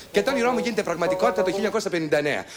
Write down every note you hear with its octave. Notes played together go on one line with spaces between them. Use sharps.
E3
F#3
E3
F#3
F#3
F#3
G3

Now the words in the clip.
Και το όνειρό μου γίνεται πραγματικότητα το 1959.